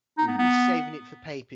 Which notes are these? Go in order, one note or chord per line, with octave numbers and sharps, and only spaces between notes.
D#4
B3
B3